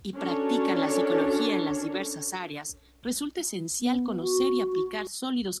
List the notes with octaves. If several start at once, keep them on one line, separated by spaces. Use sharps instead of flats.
C#4 D4 F#4 A4 A#4 C#5
B3
F#4